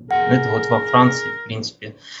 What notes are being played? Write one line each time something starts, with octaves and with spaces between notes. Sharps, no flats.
G#4 A#4 F#5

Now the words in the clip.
это вот во Франции, в принципе,